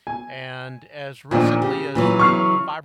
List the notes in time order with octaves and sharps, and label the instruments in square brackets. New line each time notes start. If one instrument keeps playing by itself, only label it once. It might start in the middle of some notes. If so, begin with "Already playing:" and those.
[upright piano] G#5
[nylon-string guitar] F2 D#3 F3 [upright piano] A#2 C4 D4
[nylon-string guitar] C#3 [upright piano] G4
[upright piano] A#2 [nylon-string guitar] C#3 E3 F#3
[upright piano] C#6 F6 C7